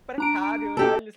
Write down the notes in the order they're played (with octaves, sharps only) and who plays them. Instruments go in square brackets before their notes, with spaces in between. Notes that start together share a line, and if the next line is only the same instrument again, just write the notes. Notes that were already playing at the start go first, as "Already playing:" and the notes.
[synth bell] D4 A#5 D7
[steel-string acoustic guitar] G4 A4